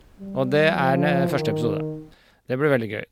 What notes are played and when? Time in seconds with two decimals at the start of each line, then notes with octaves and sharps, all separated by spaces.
0.19 G3
0.75 F3
1.31 D#3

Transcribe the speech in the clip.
Og det er første episode. Det blir veldig gøy.